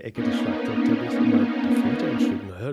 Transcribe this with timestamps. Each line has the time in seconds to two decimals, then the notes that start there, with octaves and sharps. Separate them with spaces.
0.14 A#3 B3 C#4 D#4